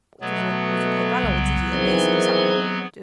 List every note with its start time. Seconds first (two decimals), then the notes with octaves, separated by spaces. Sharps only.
0.21 B2 F#3 A3 B3
1.23 C2 C#3 G3
1.73 D#3 E3 C4 G#4 C5